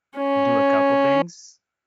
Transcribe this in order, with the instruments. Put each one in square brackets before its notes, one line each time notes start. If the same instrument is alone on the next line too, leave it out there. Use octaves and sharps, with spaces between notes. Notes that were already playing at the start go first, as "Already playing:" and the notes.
[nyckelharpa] C#4